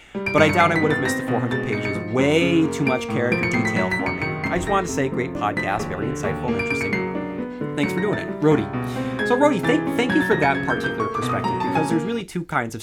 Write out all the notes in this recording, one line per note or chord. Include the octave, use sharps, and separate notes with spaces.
G3
D7
G2 C#7
C#7
D#3 C7
B6
B3
A6
C4 A#6
B2
G#3 A6
D#4 C#7
C#7
F3
F#2
C#3
A#3
A#3 D7
A2
F3 D7
C#7
A2 C7
B6
F#3 B6
B6
F#2
C#7
D#3 C#7
F#2 C7
A3 A#6
C3
F3
D4
F3 B6
D#2
D3
D#2
A#3
D7
C#3 D7
C#7
F#3 C7
D4
B3
D3
F#3 C#7
A#6
E4
A6
G3
C#2
B2
C4
G#3 G#6
C3
E3 A6
C#4
F#3 G#6
A6
D2 A#6
C#7
C#3 G#6
G6
A#3
G6
A3 C#6
D6
B2
D#6
F#3 A#5
A5
C#4
G#5
A#3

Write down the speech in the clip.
But I doubt I would have missed the 400 pages. Way too much character detail for me. I just wanted to say, great podcast, very insightful and interesting. Thanks for doing it, Rody. So, Rody, thank thank you for that particular perspective because there's really two kinds of